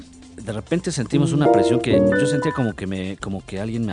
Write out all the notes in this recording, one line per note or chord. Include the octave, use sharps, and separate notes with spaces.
E3
E4 F4 A#4 D5 F5
D#1 G2 A#3 C#5
D4 B4 F#6 A6
B5